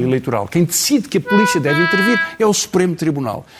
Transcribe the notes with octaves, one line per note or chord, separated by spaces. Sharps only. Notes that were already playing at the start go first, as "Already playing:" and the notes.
B4
E4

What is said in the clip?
Eleitoral. Quem decide que a polícia deve intervir é o Supremo Tribunal.